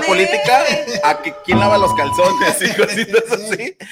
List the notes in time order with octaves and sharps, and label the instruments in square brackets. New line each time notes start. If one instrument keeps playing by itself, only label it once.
[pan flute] D5
[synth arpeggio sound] B5
G#4
[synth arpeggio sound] A2 A3 B3 [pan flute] B5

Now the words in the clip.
política este". a que quién lava los calzones y cositas así.